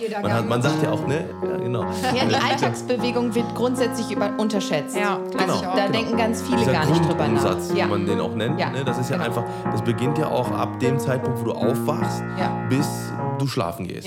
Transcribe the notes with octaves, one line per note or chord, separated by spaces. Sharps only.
A#1
D#3
F#2
F#3
F#2
A#2
A#2
A#1
A#1
C4
C4
C4
F#3
C4
C4
F#2
F#2
F2
F3
F3
A#3
A#1
A#1
F#3
A#1
A#3
G#2
A#3
A#3
A#2
A#1
A#1
A#1
C#3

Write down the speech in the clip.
Jeder Man, hat, man sagt ja auch, ne, ja, genau. Ja, die Alltagsbewegung wird grundsätzlich über, unterschätzt. Ja, Genau. Da Genau. denken ganz viele Dieser gar nicht drüber nach. Grundumsatz, wie Ja. man den auch nennt. Ja, Ne? Das ist ja genau. einfach, das beginnt ja auch ab dem Zeitpunkt, wo du aufwachst, Ja. bis du schlafen gehst.